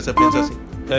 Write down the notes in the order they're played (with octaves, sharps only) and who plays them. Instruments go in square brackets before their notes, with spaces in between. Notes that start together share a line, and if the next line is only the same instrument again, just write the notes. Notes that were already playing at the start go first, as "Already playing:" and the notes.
[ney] D#4 [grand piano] C6
[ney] D4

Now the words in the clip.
se piense así. De